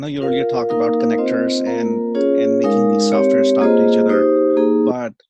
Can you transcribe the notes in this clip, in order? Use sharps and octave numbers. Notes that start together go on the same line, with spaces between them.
F4 A#4 F5
A#3 D#4 A#4 F5
C4 F4 C5 D#5
A#3 F4 A#4
C#4 F4 G#4 C#5
G#3 D#4 A#4 F5
C4 G4 C#5
A#3 F4 G#4 C5 D#5
D#4 G4 C5
A#3 D#4 G#4